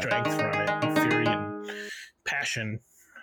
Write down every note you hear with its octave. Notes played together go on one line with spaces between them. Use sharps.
G#3
D#3
D#4
G#4
G#3
D#3
D#4
G#4
G#3